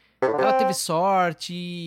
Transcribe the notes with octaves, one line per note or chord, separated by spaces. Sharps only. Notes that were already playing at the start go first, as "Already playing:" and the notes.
C3
A2
D3
C3
C4